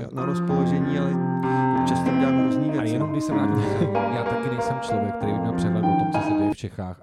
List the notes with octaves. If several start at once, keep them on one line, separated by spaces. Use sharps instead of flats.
F3 D#6
F2
F3
C3
C3
F2
C4
D#4
D#4
D#4 C6
G#2
G3
A#3 G#5
A#3
A#3
A#3 F5
F2
F3
D#3 G5
D#4 G#5